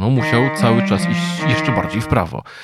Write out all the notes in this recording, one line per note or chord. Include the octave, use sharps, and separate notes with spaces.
D#3
G3
F3
D#3
D#3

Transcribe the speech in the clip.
No musiał cały czas iść jeszcze bardziej w prawo.